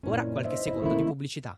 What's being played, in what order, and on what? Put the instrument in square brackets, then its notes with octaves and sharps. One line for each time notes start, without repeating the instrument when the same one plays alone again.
[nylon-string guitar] A#2 C#4 [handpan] C4 D#4 E4
[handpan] C5 D#5 E5
[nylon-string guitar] E4
[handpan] D#3 C#4 [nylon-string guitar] A3 A#3 E4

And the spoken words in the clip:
Ora qualche secondo di pubblicità.